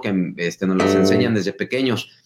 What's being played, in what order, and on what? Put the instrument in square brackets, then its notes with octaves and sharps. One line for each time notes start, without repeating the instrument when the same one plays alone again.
[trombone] G2 [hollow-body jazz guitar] F#3 A3